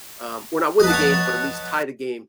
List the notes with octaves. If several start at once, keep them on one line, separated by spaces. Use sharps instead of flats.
B4 C#5 D#5 F#5 A5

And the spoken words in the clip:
Um, or not win the game, but at least tie the game.